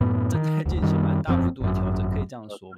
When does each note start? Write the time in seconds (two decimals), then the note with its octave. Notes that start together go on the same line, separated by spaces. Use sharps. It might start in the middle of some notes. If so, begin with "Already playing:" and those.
0.01 F#2 A2 B3
0.35 D#3
0.66 F1 D2
0.82 F#2 D#3 G3
1.27 E1 F#2 F3 C4
1.60 G#1 F#2